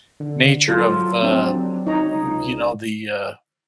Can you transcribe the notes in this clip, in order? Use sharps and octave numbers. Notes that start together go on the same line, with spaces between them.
D3
F#3 F4 A4
C4 D4
D#4 C#5 A#5
C#2